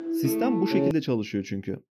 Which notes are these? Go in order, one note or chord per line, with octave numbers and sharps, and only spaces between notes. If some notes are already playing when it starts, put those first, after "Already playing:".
Already playing: E4 B4
A3
C#3